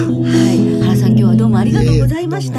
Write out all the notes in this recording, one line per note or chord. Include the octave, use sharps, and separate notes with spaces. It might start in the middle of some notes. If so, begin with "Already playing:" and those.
Already playing: B2 E4
B3
E4
G#3
B2
A3
A3
B2
A1